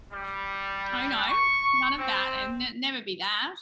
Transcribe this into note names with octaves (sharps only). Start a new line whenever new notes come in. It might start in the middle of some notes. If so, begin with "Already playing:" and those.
G3
C#6
C4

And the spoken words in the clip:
I know. None of that and never be that.